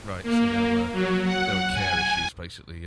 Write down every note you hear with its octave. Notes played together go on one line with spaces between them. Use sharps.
A#3
F#3
F#5
G#5